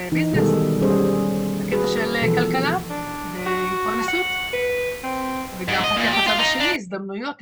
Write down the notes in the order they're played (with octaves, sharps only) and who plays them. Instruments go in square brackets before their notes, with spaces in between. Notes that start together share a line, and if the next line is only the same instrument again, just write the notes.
[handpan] E3 D#4
B2 D#3 G3 G#3 G#4 A4
G3 C#4 G#4 C5
F#4 G#4 B4
B2 E3 F3 A4
[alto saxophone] D4
F#4
F#5
B4
C4
[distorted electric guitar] G#2
D#5
A#2
G4
F4
D#4
D4